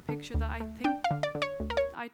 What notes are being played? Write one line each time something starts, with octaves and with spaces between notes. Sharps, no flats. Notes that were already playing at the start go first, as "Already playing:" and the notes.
D3
D2
A3
D4 G5
F5
D3
D5
D3
C#5
D2
A#4
C#5